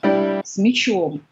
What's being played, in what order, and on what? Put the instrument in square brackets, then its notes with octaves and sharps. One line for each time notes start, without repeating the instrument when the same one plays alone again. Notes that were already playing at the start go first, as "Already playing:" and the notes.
[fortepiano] G3 D4 G4 [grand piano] E4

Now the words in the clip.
с мечом.